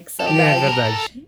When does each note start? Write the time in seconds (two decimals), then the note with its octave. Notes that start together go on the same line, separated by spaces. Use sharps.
0.19 A4
0.27 G4
0.47 A4
0.67 A#4
0.87 A4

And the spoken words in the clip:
Que saudade. É verdade.